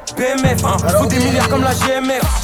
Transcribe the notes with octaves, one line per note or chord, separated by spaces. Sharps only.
F2 A2 D#3 F#3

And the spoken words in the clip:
BMF, il faut des milliards comme la GMF,